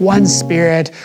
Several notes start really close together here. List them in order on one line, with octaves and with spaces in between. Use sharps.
A#3 C3 C#4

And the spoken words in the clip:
one spirit,